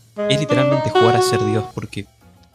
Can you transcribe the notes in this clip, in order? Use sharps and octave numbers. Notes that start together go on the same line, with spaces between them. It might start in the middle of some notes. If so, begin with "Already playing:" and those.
G#3
D4
D#4
F#4
F#4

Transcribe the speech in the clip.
es literalmente jugar a ser Dios. Porque